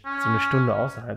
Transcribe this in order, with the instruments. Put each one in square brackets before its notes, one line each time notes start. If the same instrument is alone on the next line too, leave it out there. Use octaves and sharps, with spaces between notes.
[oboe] C#4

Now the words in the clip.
so eine Stunde außerhalb.